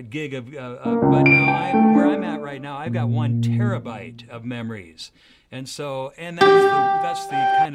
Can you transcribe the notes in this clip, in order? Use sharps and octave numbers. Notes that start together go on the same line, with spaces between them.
A#3
C#2
D7
G5
A3
D4
A#2
G4
G5